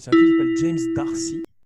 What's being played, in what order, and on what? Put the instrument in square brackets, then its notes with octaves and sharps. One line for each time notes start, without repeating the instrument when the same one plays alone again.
[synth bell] E4